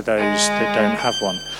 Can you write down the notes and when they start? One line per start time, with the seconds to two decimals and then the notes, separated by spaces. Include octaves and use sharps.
0.17 G#3
1.00 G6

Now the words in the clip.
those that don't have one.